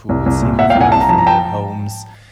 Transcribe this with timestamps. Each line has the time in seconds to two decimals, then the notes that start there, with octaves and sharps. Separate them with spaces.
0.09 C2
0.26 C2
0.42 A#2
0.59 A#2 E5 F#5
0.70 F5 G5
0.75 C2
0.81 F#5 G#5
0.92 C2 A5
1.01 A#5
1.09 F3 A5
1.18 A#5
1.27 G5 A5